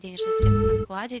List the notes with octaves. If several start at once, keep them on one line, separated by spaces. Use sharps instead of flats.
A4
F#1 G#2
F#2